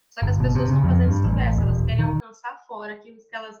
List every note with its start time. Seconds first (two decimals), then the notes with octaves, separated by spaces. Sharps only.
0.22 G1
0.40 B2
0.55 C3
0.69 C#3
0.84 F2
1.08 G2
1.24 A1
1.57 D#1
1.99 D#3